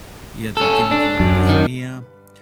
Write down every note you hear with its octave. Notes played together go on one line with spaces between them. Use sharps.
C#4 A4
D4
F#2
D#3